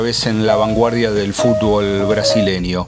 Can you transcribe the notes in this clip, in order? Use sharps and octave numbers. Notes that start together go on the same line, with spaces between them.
E5
D#5
D#5
C#5
D#5